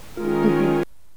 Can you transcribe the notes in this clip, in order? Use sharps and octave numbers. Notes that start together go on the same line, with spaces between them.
D#3 G#3 C#4 F4 A#4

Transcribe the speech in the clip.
Угу.